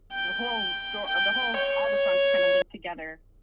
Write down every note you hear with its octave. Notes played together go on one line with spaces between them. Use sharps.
G5
G5
C#5